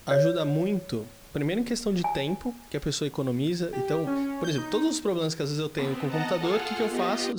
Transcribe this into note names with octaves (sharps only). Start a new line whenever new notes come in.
C#5
G#5
G4
C#4
G6
D#4
B3 C4
D#5 F#5 A5 A#5
F4 G#4 A4 F#5 F6
B3 F4 G4 D#5